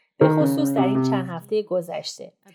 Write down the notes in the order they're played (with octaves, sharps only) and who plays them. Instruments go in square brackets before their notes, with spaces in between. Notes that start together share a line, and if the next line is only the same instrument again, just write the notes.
[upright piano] D#3
C#3
C#3
C3
C3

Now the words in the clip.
به خصوص در این چند هفته گذشته